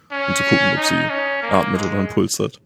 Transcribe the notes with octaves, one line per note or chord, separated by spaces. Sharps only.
C#4
D#4
C#4
A#3
G#3